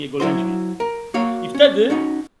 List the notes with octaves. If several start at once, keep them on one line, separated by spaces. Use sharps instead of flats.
F#3 E4 F#4 C5
A#4
A#3 F#4 C#5 F5
C#4
C#4 D#4 F#4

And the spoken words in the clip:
jego lędźwi. I wtedy